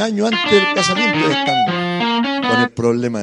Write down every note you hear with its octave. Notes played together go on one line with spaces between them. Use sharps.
F4
D4
G4
D4
D#3
C#4
F#5
F3
A#3
C#4
B3